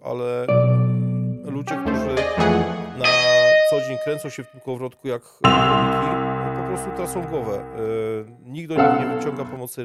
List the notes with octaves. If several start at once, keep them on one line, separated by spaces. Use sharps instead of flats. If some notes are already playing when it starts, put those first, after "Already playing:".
B1 D5
C#4 G4
D#2 A3 C5
G#4 D5 D#5
F2 E3 A3 G#4 F#5
D#5
C2 C6 E6 F7
B1 C#4 A4 F5 F#5 E6